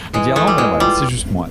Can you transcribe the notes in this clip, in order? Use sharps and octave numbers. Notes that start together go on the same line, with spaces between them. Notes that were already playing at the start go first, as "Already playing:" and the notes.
E3 G#3
G#3 A3
G3
E3 G#3
G3 F4